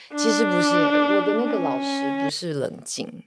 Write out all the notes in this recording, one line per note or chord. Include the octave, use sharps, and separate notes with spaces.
D4
C#4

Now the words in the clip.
其实不是，我的那个老师不是冷静，